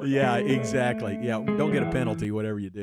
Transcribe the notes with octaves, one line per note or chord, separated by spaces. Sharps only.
G#3
B3
A3
G#3
F#3
E3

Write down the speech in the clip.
or Yeah, exactly. Yeah, don't get a penalty, whatever you do.